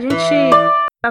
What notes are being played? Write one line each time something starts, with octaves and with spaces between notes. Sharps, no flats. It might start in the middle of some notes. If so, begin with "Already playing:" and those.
E3
D5